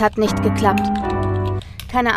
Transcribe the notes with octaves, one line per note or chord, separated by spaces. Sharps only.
F1 G2 C#6
G#3 G5
G1 D4 E4 F#4 D5